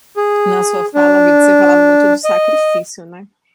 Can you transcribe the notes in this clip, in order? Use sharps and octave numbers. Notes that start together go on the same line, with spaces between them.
G#4
D4
D#5